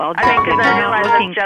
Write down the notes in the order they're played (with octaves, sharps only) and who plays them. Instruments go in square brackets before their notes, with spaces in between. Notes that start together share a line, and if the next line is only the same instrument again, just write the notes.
[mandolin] A#3 D#4 F#4 [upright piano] B5
[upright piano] C#6
B5
[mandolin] C#4 F#4 A#4
A#3 F4 A#4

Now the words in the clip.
I'll jump I mean, in. We're not looking.